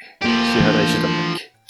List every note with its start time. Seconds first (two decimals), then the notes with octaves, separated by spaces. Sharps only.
0.22 D2 F3 A#3 F4 G4
0.60 E3 A3 D4